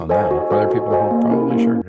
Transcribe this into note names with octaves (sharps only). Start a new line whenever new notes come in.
A4 C5 D#5 G#5
F#4
A4 C5 D#5 G#5
F#4
A4 C5 D#5 G#5
A#3
C#4 E4 G4 A#4
A#3